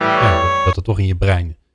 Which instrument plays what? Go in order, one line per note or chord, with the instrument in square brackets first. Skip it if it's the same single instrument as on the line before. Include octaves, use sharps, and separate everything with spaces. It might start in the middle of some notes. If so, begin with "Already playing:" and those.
Already playing: [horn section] A2 E3 G3
[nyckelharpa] C#5